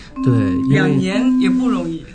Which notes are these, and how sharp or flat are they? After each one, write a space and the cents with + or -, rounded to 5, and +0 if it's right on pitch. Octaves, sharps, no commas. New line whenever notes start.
C4 +20
C4 -45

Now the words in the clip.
对，两年也不容易。